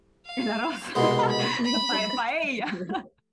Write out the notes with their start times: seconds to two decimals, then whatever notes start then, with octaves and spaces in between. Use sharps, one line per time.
0.26 F5
0.95 C2 B2 G#3 C6
1.30 B5
1.65 B5